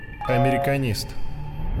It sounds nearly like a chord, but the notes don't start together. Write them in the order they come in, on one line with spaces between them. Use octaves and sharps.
G#5 D#6 C#5 F5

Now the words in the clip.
американист–